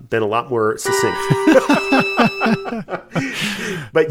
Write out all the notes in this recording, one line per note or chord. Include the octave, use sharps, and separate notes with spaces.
G4 A#5 B5 F#6 A#6
E6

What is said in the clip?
been a lot more succinct, but